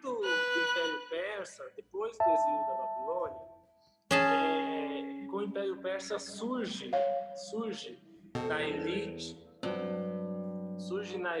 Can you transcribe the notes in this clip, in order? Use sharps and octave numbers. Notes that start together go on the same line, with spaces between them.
B4 F#6
E5 A5
C#4 G#4 A5
C#5 F5
E2 B2 C4 A4
G2 F#3 C4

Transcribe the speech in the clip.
do, do Império Persa, depois do exílio da Babilônia, é, com o Império Persa surge, surge na elite surge na